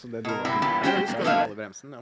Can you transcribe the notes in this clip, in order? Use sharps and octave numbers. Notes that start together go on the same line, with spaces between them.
B2 A#4
C3 C4 E4 F#4
G2 A#2 E3 G3 B3
C#4 F#4 G4 B4 C5 G5
A#3
B2 A3 D4 E5 F5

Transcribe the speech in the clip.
som det de var i. Jeg mener, husker jeg, bremsen, ja.